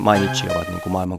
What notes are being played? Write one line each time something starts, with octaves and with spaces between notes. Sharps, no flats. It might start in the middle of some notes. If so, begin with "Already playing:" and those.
C3 G#5 G6
D#5